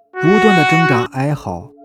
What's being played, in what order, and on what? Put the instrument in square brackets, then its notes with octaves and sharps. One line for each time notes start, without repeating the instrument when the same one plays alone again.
[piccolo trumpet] F#4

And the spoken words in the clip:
不断的挣扎哀嚎，